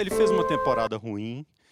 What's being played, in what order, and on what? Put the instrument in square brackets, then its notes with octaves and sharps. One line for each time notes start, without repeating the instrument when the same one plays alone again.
[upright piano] A3 [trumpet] C5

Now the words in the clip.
ele fez uma temporada ruim.